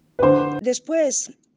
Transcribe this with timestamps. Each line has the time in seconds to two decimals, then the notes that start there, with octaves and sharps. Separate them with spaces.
0.19 B4
0.22 D3 C5